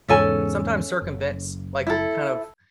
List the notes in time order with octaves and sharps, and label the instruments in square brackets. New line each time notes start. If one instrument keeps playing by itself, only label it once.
[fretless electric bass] E2 G#2 C#3 [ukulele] C#4 A4 G#5
[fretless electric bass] F#1
[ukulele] E4 A4